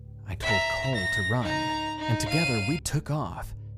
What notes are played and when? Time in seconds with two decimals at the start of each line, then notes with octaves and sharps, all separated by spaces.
0.42 E5 A#5
0.95 A#6
1.42 D#4 A#5
1.99 D#4
2.28 F5 D#7